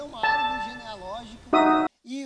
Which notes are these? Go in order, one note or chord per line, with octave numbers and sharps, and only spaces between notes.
A5
D#4 F#4 E5 D#6